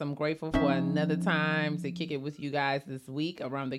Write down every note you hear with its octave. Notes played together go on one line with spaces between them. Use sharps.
F3 C4 C#4 D#4 E5